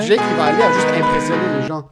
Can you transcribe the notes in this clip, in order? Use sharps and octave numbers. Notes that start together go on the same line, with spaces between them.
B2 G#3 B3 G#4 G#5
G#4 G#5
B4 B5
D#3 G#3 B3 D#4
B4 B5
B2 G#3 D#4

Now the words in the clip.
budget qui va aller à juste impressionner les gens.